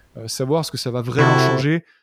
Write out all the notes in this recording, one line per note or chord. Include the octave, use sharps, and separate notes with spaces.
C3 E4 F#4 A4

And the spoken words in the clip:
euh, savoir ce que ça va vraiment changer